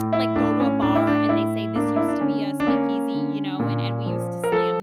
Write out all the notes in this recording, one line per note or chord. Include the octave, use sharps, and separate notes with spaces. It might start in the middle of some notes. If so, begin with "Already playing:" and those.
Already playing: A2
E4
A2 D4
C#4
A2 D4
E4
D4
A2 E4
A#3 D4
E4
D4
D3 C#4
D4
A#3 C#4
D3
A#2
F3
A#4
F3 A4